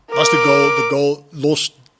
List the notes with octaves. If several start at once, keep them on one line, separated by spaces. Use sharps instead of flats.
A#4 D6